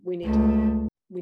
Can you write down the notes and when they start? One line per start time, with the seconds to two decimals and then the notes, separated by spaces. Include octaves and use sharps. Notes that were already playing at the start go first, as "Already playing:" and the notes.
0.24 C#2 A3